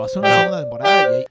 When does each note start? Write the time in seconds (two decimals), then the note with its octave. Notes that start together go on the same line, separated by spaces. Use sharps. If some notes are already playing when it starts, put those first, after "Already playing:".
Already playing: C5
0.23 G4 D5
0.84 G4 D5
1.04 C5